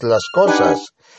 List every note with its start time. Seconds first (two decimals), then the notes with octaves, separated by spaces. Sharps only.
0.15 F6
0.45 D4 D#4 G4 B4 F#5 G#5